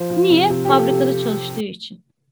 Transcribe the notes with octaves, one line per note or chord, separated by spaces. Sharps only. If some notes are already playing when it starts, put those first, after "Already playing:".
Already playing: F3 C5
F3
C3
C3
G4
F3 A4
C3